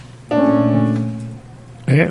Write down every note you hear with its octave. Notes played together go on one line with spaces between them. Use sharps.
A#2 A3 C#4 D4